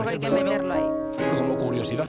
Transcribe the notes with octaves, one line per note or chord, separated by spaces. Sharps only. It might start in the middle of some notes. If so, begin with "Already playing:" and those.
Already playing: C#3 G#3 C4
C#4
D#4
C3 E3 G#3 C#4 G#4